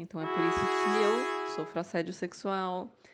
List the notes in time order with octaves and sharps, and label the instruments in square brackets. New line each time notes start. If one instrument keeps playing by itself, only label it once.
[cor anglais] E4 [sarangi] F#4 [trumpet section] G#4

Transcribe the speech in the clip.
Então é por isso que eu sofro assédio sexual,